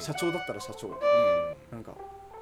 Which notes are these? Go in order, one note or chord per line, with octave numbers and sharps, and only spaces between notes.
F#5
D5